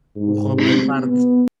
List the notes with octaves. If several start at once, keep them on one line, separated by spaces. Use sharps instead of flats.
G#2
C3
B3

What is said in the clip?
o Rob da tarde.